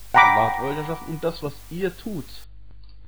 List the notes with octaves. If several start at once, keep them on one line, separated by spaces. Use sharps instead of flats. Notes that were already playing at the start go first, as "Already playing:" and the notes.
F#5 G5 A#5 B5 D6